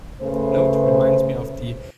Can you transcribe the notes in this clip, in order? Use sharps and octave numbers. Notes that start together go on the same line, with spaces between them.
C#3 A3 B4 C5